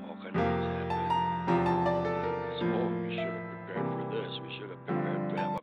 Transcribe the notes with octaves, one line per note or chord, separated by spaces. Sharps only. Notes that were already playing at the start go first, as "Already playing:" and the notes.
Already playing: G2 A3 C4
F2 C3 F3 A#3
A5
A#5
E2 C3 F3 C4 A#5
A5
D5
A4
A#4
A2 F3 A#3
E5
C3 E3 G3 A#3
G2 D3 F3 C4
A5